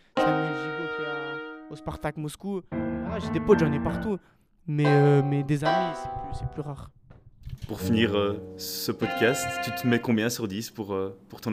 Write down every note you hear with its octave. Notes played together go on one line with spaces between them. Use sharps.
C4 D#4 A#4 F#5
D1 D#2 E4 C5
F1 C6
D#2 A3
F1 A#2 E4 A5 G6
D1 A#1 F#6
F#3 G4 C5
B3 C4 E4 F#4 G4
F#2 D4
C4 F4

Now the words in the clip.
Samuel Gigot, qui est à- au Spartak Moscou. Voilà, j'ai des potes, j'en ai partout. Mais, euh, mais des amis, c'est plus, plus rare. Pour finir euh, ce podcast, tu te mets combien sur 10 pour, euh, pour ton